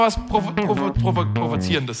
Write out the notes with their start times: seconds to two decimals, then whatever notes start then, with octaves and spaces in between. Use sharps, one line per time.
0.17 B3
0.30 F#3
0.37 E3
0.57 G#3
0.69 B2
0.77 C#3
0.96 A#2
1.15 G#2
1.35 A#2
1.56 F#2